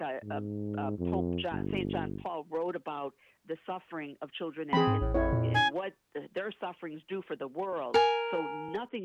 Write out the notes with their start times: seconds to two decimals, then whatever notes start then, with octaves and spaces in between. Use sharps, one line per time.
0.22 G#2
0.98 F2
1.51 G1
4.73 E3 C4 G#4 B5
4.87 G#2
5.01 A1 A2
5.14 F2 E4 C#5
5.32 A#2
5.54 G#5
7.94 A#4 G#5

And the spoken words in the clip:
I, uh, uh, Pope John, Saint John Paul wrote about the suffering of children and and and what the, their sufferings do for the world. So nothing